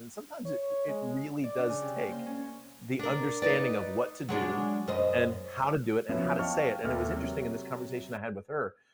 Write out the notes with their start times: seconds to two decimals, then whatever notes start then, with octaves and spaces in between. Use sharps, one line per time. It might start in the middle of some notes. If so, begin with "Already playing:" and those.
0.46 C#5
0.88 G#3
1.44 D5
1.57 D4
1.69 C#3
1.82 C3
1.96 A#3
2.12 C5
2.26 C#4
2.99 D4 A#4
3.42 D#4 B4 D5
4.29 F#3 G#3 D4
4.88 F#2 C5 D#5
6.09 F3 F#3 B3 C#4 E4 F#4
6.39 D#5 F5 G5 A5 C#6 F6
6.84 D#2 A3 A4 B4 F6
7.14 C3 F#3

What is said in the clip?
And sometimes it, it really does take the understanding of what to do yeah. and how to do it and how to say it. And it was interesting in this conversation I had with her.